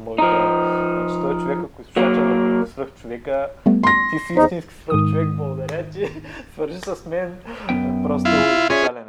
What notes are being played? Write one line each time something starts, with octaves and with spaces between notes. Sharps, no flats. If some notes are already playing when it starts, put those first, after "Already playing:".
F3 D#4
F#3 A#3
G3 A3 B3
C6 A#6
E2 D#4 C5
G#2 D#3 D#6
F#2 B3 G5
E4 F4
C#4 F4 G#4 D5 E5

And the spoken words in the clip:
мое здраве. Значи той е човек, ако е слушател на свръх човека, ти си истински свръх човек, благодаря ти, свържи с мен. Просто уникален